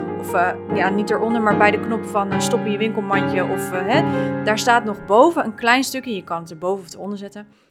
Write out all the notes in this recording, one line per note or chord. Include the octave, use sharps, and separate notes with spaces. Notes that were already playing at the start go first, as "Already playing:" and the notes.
Already playing: G2 F3 A#3 D#4 G4
G#4
A#4
G2 F3 A#3 D#4 G#4
G#4
G#4
G#4
G2 F3 A#3 D#4 G#4
C#3 G3 C#4
C#3 G3 C#4 G4
G#4
G4
G4
C#3 G3 C#4 G#4
C5